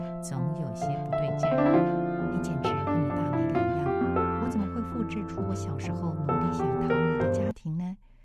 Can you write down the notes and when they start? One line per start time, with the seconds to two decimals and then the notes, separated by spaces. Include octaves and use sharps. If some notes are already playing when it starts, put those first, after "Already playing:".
Already playing: F3 E5
0.36 F3
0.82 D3 F5
1.12 E5
1.28 D3
1.43 E5
1.51 C4
1.58 D4
1.66 E4
1.73 F3 F4
2.19 E2
2.65 G2 A4
2.87 D4
3.10 F3 D4
3.33 E4
3.55 F2 F4
3.86 G4
4.01 F2
4.16 A4
4.47 F2
4.92 E3
5.38 G2
5.84 F3
6.29 E2 A4
6.59 G4
6.75 E2
6.90 A#4
7.20 G2 C5